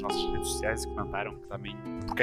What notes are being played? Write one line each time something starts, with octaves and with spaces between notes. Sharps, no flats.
F4 G#4 G5